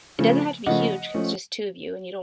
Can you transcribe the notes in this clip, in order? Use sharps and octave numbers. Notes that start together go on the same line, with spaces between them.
C#3 F3 A3
C#3 F3 A3 D#5 F#5
F3 A3 C#4